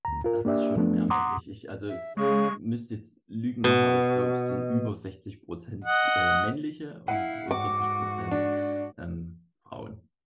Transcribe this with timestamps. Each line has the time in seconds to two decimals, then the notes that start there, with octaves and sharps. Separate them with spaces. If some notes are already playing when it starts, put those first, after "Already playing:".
0.05 D2 A#5
0.24 F4 A#4
0.45 A#3 D4 G4 D5 E5
0.77 F3 A3 B3 D4
1.10 F#5 A#5 C6 D6 D#6
1.89 E5
2.17 C#3 G#3 C#6
3.64 B2
5.84 D#5 F#5
7.08 E4 F5 F#5
7.51 G#2 F#4 D6
8.31 D4